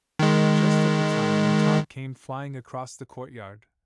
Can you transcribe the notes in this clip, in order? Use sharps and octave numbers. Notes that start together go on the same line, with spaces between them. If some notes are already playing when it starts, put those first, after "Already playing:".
D#3 G#3